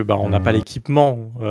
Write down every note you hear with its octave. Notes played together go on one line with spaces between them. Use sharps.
F#2